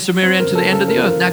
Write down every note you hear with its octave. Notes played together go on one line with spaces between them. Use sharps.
C4 C5
A#4
C#3
A4
C#3 A4
A#4
F3
A#4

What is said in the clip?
Samaria and to the end of the earth. Now,